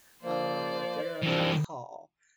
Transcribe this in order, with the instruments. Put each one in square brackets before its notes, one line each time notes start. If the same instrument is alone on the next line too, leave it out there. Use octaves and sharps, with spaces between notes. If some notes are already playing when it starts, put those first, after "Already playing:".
[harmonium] F3 A#3 [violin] C5 D5
[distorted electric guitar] E3 D4 [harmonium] F3 G3 C4